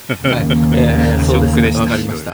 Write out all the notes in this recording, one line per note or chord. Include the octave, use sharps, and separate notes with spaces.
D#2 C#3 A#3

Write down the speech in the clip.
はい、えー、そうです。ショックでした。わかりました。